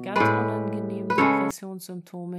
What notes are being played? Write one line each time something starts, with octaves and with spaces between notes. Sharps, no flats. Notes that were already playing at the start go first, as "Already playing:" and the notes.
Already playing: B2
A2 G#3 B4 D5
B4
C#3 G#3 A4 C#5